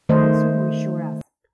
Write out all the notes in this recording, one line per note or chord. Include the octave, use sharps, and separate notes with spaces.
D#3 A3 C5 D#5